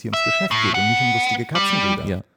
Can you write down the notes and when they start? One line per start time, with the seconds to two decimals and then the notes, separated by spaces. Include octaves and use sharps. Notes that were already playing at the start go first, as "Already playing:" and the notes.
0.13 E5
0.51 A2
0.74 B3 F#5
1.55 G3